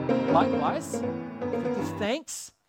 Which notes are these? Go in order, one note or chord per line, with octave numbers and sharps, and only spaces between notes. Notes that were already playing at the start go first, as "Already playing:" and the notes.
Already playing: F2 C3 D#3
A#3 C4
G2 D#3 B3 C#4
A#3 C4
A#3
A2 E3
A#3
A2 B3
E3
F#2 D3 B3
A#3
B3
G2 E3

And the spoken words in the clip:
Likewise, if we give thanks